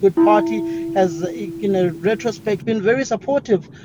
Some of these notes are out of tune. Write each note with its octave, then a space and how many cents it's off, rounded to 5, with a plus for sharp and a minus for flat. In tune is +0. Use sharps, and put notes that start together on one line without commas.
E4 +15